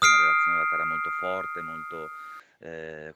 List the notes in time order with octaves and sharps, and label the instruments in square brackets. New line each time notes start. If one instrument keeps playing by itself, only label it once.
[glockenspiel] D#6 F6 C7 D7